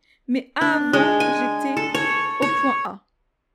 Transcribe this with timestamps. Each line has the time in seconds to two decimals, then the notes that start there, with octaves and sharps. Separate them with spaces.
0.61 D4
0.93 G#3
1.20 G#5
1.77 A4
1.95 C#5
2.42 C#5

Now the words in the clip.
mais avant j'étais au point A.